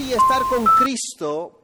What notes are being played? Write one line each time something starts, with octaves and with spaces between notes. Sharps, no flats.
C6
E6